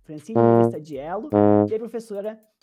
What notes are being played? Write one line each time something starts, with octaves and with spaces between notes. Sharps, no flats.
A#2
G#2